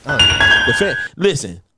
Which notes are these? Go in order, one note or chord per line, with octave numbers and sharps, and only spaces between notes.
F#6
F7
F7
G#6
G6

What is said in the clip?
Oh yeah. The fan. Listen,